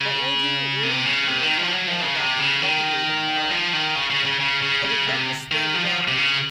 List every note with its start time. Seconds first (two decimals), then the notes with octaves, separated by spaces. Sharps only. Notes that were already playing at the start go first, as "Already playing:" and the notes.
Already playing: C#3
0.83 C3
1.06 C#3
1.27 C3
1.43 D#3
1.57 F3
1.73 F#3
1.87 F3
2.02 C#3
2.16 C3
2.39 C#3
2.62 D#3
3.51 F3
3.73 D#3
3.95 C#3
4.10 C#3
4.25 C#3
4.40 C#3
4.62 C#3
4.85 C#3
5.06 C3
5.52 D#3
5.74 F3
5.85 F3
6.08 C3
6.18 C#3